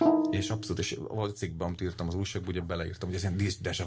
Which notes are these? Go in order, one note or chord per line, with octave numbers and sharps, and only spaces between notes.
D#4 E4